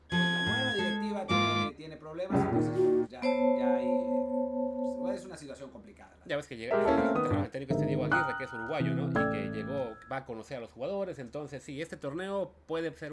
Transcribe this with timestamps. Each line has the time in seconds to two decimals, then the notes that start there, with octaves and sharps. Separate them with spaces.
0.12 F3 A4 G#6
0.46 A2
0.78 G#3 A4
1.29 G#2 G#3 A#3 F4 D6
2.30 C#2 F#2 G3
2.51 A#2 D#3
2.76 F#4
3.22 B3 C5 C#5 A5
6.71 G#3 G4 A#4 E5
6.85 A#3 C#4 E4 A4
6.97 A3 A#3 C4 C#4 A#4
7.15 D#3 B3 D#6
7.31 G2
7.70 G#1 G#2 D3 G#4 A#4 E5
8.12 G5 A#5 D#6 F6 F#6
8.80 C3 E3
9.14 A1 A3 D5 G5 E6 G#6